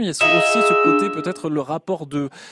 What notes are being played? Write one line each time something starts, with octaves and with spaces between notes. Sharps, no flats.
D#4 F4 G#4 E5 E6
D4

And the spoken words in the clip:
Il y a aussi ce côté peut-être le rapport de